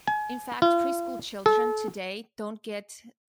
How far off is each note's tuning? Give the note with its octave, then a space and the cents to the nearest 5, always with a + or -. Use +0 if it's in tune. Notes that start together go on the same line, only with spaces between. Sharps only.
G#5 +30
F4 -40
A4 -35